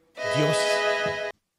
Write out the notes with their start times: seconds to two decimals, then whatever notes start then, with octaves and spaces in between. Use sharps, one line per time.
0.18 G#4 B4 D#5 E5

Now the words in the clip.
Dios,